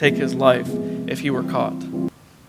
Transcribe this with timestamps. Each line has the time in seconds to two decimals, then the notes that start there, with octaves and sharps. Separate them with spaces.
0.02 C3 F3 G#3 B3
0.65 C3 F3 G#3 B3
1.28 E3 G3 C4 F4
1.91 E3 G3 C4 F4